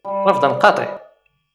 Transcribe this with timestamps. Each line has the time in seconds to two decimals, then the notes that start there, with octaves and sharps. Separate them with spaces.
0.05 G3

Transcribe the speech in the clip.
رفضا قاطع.